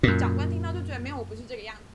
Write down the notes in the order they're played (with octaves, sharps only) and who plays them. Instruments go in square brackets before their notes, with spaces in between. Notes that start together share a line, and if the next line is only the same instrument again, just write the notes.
[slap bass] F#2 A#2